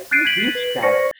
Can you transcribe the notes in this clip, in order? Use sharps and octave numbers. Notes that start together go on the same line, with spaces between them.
F#6 G6 A6 C7 D7 D#7
G#6 B6 F#7
B4
C5 D5 C#6 A#6 C#7